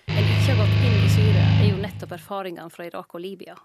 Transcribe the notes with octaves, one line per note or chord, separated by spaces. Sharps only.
D#2 G#2